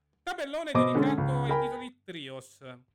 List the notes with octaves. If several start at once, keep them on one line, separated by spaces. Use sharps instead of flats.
B2 C5 D#5 D6 D#6
D3 G#3 C#4 A4
C#2
A#4 G5 G#5 B5